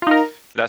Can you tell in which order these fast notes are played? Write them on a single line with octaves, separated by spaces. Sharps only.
F4 D#4 A#4